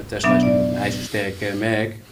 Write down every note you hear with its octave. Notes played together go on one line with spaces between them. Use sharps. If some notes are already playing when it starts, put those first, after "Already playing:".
B2 F#3 B3 D4 E5
D5